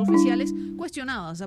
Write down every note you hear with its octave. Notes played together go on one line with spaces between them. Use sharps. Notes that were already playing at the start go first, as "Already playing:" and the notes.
Already playing: G3
E4
D4